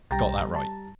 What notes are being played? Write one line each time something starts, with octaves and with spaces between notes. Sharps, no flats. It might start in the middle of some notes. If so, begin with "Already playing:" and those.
B1 G3 G5 A#5 A6 A#6
A5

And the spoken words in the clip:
got that right?